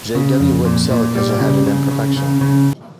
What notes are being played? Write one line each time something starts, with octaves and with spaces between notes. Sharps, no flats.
C#3
F2
A#2
A#2
G3
C#3
C#3
C#3
C#3
C#3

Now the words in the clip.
JW wouldn't sell it because it had an imperfection.